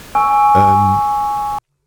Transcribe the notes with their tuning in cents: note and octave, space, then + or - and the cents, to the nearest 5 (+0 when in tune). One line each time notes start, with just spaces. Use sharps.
G#5 +0 C#6 +10 E6 +0